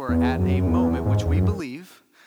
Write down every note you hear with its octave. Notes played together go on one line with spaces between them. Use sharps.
E2
F#2
E2
G#2
E2
F#2